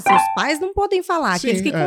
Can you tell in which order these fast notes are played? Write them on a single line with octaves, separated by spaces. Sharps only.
G5 B5 C6 A5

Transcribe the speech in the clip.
Se os pais não podem falar, Sim, aqueles que é.